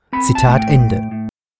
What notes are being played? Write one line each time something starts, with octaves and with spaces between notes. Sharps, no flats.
C4 B5
A5
A2
G5
A2
A2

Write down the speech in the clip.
Zitat Ende.